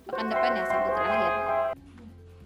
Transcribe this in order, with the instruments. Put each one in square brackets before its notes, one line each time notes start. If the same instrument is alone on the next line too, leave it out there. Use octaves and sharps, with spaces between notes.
[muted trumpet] F#4 [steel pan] C5
[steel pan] E5 G5 C6
C5
E5 G5 C6
[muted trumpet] G#4 [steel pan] C5
[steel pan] E5 G5 C6
C5
E5 G5 C6